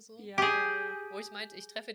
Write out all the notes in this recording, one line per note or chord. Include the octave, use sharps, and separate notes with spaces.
G4 G#4